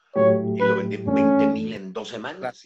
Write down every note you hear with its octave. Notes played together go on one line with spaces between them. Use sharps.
A2 F#3 A3 E4 G4 C#5
B4
G2 E3 A3 C#4 D4 A4